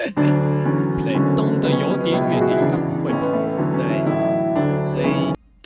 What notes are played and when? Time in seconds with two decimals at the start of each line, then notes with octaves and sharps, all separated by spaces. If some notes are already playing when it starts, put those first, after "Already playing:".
0.16 D2 D3 F#3 D4
0.65 E2 D3 F#3 C#4
1.14 F#1 E2 D3 F#3 C#4
1.63 C#2 C#3 F#3 B3
1.73 C#4
1.82 B3
1.91 C#4
2.01 B3
2.12 C#2 B2 F#3 E4
2.32 G#4
2.41 F#4
2.51 E4
2.60 E2 C#3 E3 D4
3.09 A1 A2 E3 C#4
3.22 B3
3.33 A3
3.46 B3
3.58 E2 D3 F#3
3.74 C#4
3.90 E4
4.06 A1 A2 F#3 E4
4.56 D2 D3 F#3 D4
4.96 B3
5.04 G#1 F#2 C#3 E3 C#4